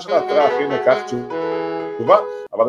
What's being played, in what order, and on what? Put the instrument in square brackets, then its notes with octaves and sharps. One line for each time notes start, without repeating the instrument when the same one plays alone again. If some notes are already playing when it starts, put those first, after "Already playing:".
[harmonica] G#3
[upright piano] F#4
[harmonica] G#3
[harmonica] A3 [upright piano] G#4
[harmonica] B3
[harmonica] A3 [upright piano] F#4
[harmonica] G#3
[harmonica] E3 [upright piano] B4
[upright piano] A4
G#4
G#4
G#4 B4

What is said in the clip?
שלך, טראח הנה קח תשובה, אבל